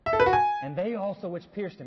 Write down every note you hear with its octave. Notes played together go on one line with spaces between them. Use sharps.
E5
A4
B4
F#4
G#5